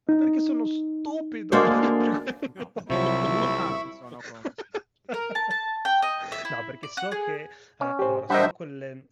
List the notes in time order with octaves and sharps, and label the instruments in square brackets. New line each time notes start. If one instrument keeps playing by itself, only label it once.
[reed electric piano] D#4
[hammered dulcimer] D3 G#3 D5 [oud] A#3 F#4 C5
[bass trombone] C2 [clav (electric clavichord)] C3 F3 F#3 [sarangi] E4 [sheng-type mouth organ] E5 B5 C#6
[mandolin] A#4
A5
A5
G5
D#5
E5
E4
D5
F#5
G#4
[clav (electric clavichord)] C#4
[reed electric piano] G4 C5
[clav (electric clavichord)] G3 A#4 [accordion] D4 C5 E5 [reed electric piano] D#5 F#5